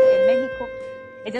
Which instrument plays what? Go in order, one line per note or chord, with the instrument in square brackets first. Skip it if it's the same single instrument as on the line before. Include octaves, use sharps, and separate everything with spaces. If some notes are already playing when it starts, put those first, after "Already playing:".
Already playing: [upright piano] C5